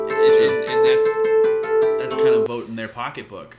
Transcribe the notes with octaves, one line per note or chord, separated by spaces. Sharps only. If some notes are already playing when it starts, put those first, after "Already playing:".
Already playing: A3 E4 G4
A4 C5
B4 D5
B4 D5
A4 C5
A4 C5
A4 C5
A4 C5
G4 B4
F4 A4
E4 G4
A3 C4